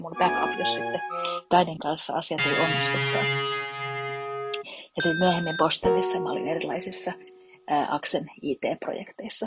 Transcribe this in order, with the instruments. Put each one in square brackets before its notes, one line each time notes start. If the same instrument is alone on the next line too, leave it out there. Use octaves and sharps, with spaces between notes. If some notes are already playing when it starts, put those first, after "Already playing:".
[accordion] D2 B3 D6 [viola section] F#4 G#5
[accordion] A#2
F3 D#6 E6
[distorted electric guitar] G#4 F5
[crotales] G6
[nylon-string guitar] F#4 A#4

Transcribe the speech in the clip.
mun backup, jos sitten Dainin kanssa asiat ei onnistukaan. Ja sitten myöhemmin Bostonissa mä olin erilaisissa Aksen IT-projekteissa.